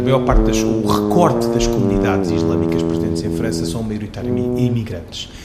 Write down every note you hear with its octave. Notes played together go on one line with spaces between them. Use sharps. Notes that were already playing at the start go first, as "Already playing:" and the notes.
Already playing: B2
A2
G#2
A#2
G2
E2
E2
B2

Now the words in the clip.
A maior parte das, o recorte das comunidades islâmicas presentes em França são maioritariamente imigrantes.